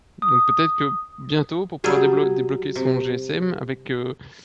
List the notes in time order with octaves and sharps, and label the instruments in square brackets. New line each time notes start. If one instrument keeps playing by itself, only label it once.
[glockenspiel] D#6
[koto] F#3 G3 G#4
C3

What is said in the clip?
Donc peut-être que bientôt, pour pouvoir débloquer son GSM avec euh,